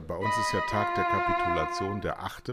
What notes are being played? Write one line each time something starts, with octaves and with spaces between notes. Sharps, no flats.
D#5 B5
F4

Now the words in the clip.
Bei uns ist ja Tag der Kapitulation der 8.